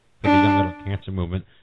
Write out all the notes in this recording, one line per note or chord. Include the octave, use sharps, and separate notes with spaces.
D4